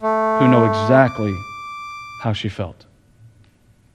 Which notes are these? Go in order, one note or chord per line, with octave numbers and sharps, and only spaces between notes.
A3
D6